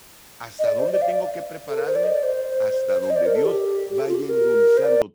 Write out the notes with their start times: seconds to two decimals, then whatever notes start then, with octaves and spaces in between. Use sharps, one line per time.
0.59 D#5
0.65 D5
0.78 C5
0.89 D#5
0.93 D5
1.02 F5
1.11 D5
1.69 A4
1.78 A#4
1.87 C5
1.95 D5
2.04 D#5
2.14 D5
2.23 C5
2.88 C5
3.03 C5
3.10 D#5
3.16 D5
3.26 A#4
3.35 A4
3.45 G4
3.94 G4
4.01 A4
4.08 F4
4.15 G4
4.29 A#4
4.77 C5
4.85 D5